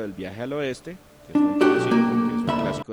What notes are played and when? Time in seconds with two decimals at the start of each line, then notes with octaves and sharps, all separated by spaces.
1.35 D4
1.61 F#4 G4 A4
1.76 B1
1.91 A#3
2.47 D2 E5 B5